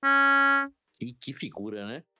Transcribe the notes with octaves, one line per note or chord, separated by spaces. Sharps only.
C#4